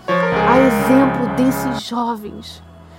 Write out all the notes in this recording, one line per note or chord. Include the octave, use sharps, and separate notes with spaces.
F3 C#5
A#4
C#2 G#4
A#4
C#2
C#3
F3
C#2
C#3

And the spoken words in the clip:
A exemplo desses jovens.